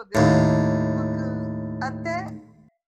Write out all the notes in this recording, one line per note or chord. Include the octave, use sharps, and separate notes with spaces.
D#2 A2